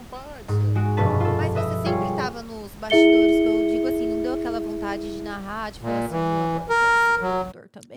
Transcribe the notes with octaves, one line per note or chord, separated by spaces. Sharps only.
G#2
G#3 F#4 D7
F1 G2 B2 C#4 B4 A5
F4 A4
B4 D#5 E5
G3 F4 G#4 C#5
E4 G#4 E5 C#7 G7
A#2
E3
A#4
F#3